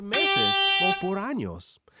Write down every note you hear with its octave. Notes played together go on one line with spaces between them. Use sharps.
G4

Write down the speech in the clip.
meses o por años.